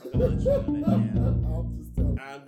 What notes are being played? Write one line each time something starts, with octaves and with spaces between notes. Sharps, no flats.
G#1 C#2 F#2 B2
D4
A#2 G3 A3 A#3
B1 E2 A#2
A#1
A#1 F2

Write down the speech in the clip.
I'm gonna let you know that now. I'm just telling I'm you.